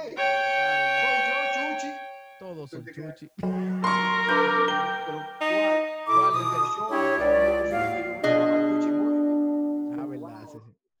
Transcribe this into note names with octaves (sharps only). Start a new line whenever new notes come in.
C#5 G5
F#3
A#4 C6 C#6
D4 B4 D6 G6
G5 G7
D#4
B2 E4 A4 D6
B2 D#6
D4 E4 G4 C#5
C#2 D5
D#2 A2 F#4 F5
B2 D4 G#4 D#5